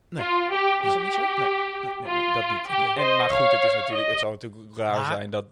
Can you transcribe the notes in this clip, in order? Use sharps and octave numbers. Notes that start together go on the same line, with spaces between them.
F4
G4
G4
F4
G4
C5 D#5
C#5 F5
D#5